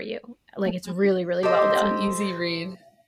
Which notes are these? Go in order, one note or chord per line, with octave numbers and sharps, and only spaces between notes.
G4 A4 C5 D#5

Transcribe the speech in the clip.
you. Like it's really, really well done. easy read.